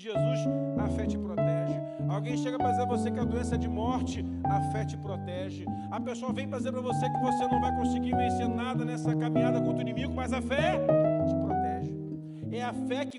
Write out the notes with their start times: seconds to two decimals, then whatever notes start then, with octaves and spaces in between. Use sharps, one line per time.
0.15 D3 E5
0.45 C#4
0.76 E2
1.06 G#3
1.37 D3 E5
1.68 D#4
1.99 D3
2.30 D4
2.60 G2 F#5
2.91 A3
3.22 E2
3.52 E2
3.83 F2
4.14 F2
4.44 D3 G5
4.75 D3
5.06 G2
5.36 D4
5.67 G#2 G5
5.98 A#3
6.28 G#2
6.59 A#3
6.90 D3 G5
7.02 G#5
7.15 G5
7.20 B3
7.27 G#5
7.40 G5
7.51 E2 G#5
7.65 G5
7.82 B3
8.12 F#2 F#5
8.43 A#3
8.74 D#3
9.05 D#3
9.35 B2 E5
9.67 D#4
9.97 E2
10.27 A#3
10.58 D#3 D#5
10.73 C#5
10.89 D#3 D#5
11.04 E5
11.20 F2 E5
11.50 G3 F#5
11.81 D#3
12.11 D#4
12.42 A2
12.73 C4